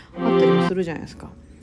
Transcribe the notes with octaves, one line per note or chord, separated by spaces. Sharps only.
F3 C4 G4